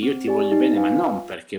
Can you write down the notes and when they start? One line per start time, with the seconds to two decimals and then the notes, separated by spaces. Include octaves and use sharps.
0.03 C4
0.27 G4 D5 G#5
0.52 D#4
0.76 B4 F5 G#5
1.01 F4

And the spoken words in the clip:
io ti voglio bene, ma non perché